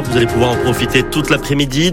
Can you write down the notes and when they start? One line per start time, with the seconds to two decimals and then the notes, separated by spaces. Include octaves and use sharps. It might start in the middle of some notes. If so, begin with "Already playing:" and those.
Already playing: F1 D#2 D3 F3 G#3 D#4
0.11 F4
0.32 G4
0.54 F1 D#2 D3 F3 G#3 G#4
1.17 C2 C3 D#3 G3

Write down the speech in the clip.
Vous allez pouvoir en profiter toute l'après-midi.